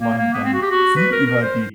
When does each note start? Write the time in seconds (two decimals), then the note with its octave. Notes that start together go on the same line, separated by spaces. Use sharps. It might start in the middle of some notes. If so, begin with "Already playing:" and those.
0.02 A#3
0.18 A#3
0.34 B3
0.44 C4
0.53 F#4
0.62 G4
0.70 F#4
0.96 B4
1.12 A#4
1.27 A#4
1.42 C5